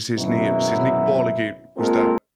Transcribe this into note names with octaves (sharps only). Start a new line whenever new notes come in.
G#1 F#2 B2 F#3 E4
G#3 A#3 C4 F4 A4 A#4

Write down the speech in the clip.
siis, niin, siis Nick Paulikin, kun sitä,